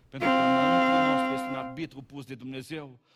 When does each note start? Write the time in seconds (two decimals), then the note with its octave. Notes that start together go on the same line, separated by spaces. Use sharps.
0.22 C4 F5